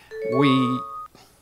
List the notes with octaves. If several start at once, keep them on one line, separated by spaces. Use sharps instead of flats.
A4
C#5
C#6
D#6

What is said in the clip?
We